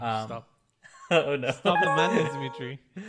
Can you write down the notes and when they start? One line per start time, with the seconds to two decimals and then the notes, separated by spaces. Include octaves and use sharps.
1.75 G#5
1.87 C#5
1.98 A#4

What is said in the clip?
Um, stop! oh no! Stop the madness, Dimitri.